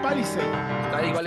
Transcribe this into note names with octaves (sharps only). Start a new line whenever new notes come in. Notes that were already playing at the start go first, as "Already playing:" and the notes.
Already playing: F#2 G4
D#3 G3
F#2
D#3 G3 A4
C2
A#2 G3
C2
A#2 G3